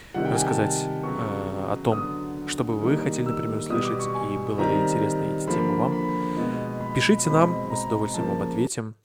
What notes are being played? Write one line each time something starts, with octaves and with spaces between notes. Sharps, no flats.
C3 D#3 G3 F#5
G5
G#5
A5
C#3 F#3 B3 C#6
D3 F#3 B3 D#6
D#3 G3 A#3
E6
B2 G3 B3 D#6
D6
C#6
G#5
D#3 G3 C4 A#5
D3 F3 A#3 B5
B5
B2 G#3 B3
B5
B2 G#3 C4 B5
A#5
C#3 F3 A#3 A5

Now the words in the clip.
рассказать о том, что бы вы хотели, например, услышать, и было ли интересны эти темы вам. Пишите нам, мы с удовольствием вам ответим.